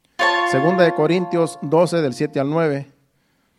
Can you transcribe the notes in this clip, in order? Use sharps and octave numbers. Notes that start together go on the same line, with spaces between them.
F4 C#5 A5